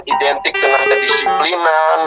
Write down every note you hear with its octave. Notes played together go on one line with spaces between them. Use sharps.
G5 A#5 B5
G4
G#4
A4 B5 G#6
F#3 G5